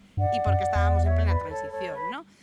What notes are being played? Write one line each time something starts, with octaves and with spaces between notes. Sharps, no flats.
G2 D5 F#5
F#2
E2
C#5 E5
B4 D5
A4 C#5
A4 C#5
B4